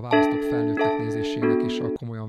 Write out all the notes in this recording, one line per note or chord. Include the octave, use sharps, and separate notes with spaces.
D4 A4 E5 A5
D4 A4 E5 A5
B3 D4 F#4 A4